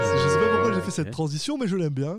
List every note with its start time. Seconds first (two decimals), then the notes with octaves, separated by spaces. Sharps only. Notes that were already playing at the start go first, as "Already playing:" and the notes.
Already playing: C#3 F#3 A#4 C#5
0.26 C3 F3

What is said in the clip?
Je sais pas pourquoi j'ai fait cette transition, mais je l'aime bien.